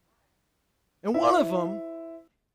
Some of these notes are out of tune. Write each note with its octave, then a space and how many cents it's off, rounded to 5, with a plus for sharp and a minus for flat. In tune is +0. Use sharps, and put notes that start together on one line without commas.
E4 +0 C5 -35 E5 +0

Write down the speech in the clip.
And one of them,